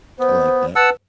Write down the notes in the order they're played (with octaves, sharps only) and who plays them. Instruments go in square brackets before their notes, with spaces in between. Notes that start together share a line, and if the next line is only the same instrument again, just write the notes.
[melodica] B3 [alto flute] C5
[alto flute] B4 [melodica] F#5 A5 E6